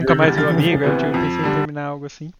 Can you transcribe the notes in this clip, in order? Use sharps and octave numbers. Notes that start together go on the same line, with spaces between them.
E6 G6
E2 D3 G3 F6 A6
F6 A6
E1
D2 C3 E3 B3
F2
D3 G3